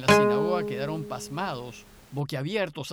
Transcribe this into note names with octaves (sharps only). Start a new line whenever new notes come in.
G#3 G#5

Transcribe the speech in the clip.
la sinagoga quedaron pasmados, boquiabiertos,